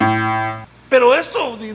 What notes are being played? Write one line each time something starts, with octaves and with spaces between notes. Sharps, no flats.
A2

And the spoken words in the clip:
Pero esto